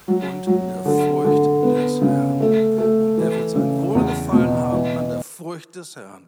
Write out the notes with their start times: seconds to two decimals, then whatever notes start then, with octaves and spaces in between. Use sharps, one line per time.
0.08 F#3
0.47 F#3
0.86 D3
1.25 D3
1.63 B3
2.02 C#3
2.40 A3
2.78 A3
3.18 E3
3.56 C#3
3.95 E2
4.33 B2
4.72 E3